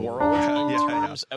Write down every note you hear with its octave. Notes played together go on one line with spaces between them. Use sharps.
D4 A#5
B5
C6
A#5